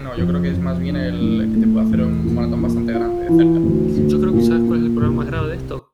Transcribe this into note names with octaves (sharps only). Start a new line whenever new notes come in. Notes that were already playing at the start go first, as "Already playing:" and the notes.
F2
F2
D4
A2
A3
E2
A#2
A#2
F4
E3
D2
D2
A#2
A#2
C2
C2